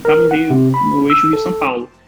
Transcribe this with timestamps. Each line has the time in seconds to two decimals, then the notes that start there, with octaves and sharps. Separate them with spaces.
0.05 A#4
0.31 F#5
0.50 C3
0.74 B5
1.10 E6
1.33 A4